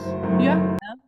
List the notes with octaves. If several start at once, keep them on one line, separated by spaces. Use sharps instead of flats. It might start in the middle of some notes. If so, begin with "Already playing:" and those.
Already playing: F#1 F#2 D#3 F#3 A3 C5
F#1 F#2 D#3 F#3 A3